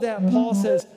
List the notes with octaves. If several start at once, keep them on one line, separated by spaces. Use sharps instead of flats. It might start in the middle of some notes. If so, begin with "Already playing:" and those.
F#3
B3
G3
C5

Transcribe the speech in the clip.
that, Paul says,